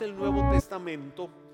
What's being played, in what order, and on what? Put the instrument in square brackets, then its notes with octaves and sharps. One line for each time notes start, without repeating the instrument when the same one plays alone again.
[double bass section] B1 A#2 C#4